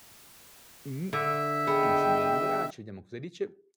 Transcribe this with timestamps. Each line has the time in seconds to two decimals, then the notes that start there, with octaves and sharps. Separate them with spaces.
1.13 D3 E5
1.67 B3 G#4 D#5 G5